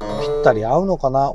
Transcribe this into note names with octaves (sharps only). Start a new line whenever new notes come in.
G#2
C#3
D3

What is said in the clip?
ぴったり合うのかな。